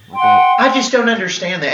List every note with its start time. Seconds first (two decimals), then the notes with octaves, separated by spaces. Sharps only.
0.12 G5
0.16 C6
0.19 F#5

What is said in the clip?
Like I don't. I just don't understand that.